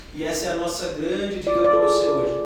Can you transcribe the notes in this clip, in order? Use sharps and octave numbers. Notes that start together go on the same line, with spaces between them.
D5
F4
D5
A4
G#4